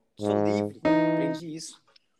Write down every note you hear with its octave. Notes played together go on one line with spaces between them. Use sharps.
G#2
E3 D#4